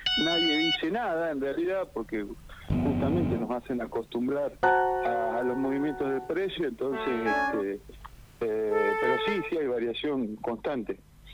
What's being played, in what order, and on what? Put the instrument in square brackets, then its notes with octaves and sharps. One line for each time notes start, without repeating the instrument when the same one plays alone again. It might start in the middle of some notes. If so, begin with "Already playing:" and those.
[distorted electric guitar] F#5
[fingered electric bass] G1 F2 B3
[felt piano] F#4 C5 F#5 A5 A#5 F#6
[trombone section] F#3 A3
[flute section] C#4 D4 D5 [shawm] G#5
[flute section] A4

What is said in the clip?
nadie dice nada en realidad, porque justamente nos hacen acostumbrar a, los movimientos de precio, entonces, este, eh, pero sí, sí hay variación constante.